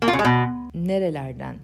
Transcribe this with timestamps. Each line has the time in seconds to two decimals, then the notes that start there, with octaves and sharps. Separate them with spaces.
0.02 A#3
0.08 F4
0.13 C#3
0.19 G#3
0.25 B2